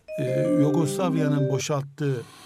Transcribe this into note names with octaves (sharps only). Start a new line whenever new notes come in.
D#5
C5
D4
G4
G3
C4
D5
G4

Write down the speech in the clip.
e, Yugoslavya'nın boşalttığı